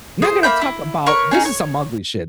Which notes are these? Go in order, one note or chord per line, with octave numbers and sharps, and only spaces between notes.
G#4 C5
A#3 E5 B5 G6
E4
A#4 B4 C#5 C#6
C#4 D#4 G#4
C#5 C#6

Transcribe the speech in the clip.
Not gonna talk about this is some ugly shit.